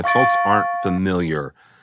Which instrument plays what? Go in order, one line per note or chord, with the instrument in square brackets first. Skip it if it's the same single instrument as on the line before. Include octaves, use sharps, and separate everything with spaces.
[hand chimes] F5 C#6 A6 D7